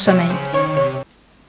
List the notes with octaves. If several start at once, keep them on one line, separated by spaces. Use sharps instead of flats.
C3 C#5
C#3 C5
D#3 C#5
C3 C#5